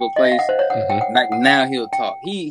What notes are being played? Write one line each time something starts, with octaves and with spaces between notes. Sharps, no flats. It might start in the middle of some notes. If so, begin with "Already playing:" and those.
Already playing: G5
D#5
E5
F5
F#5
C5
C#5
F#5
G5
F#5
F#5
F#5
G5
G5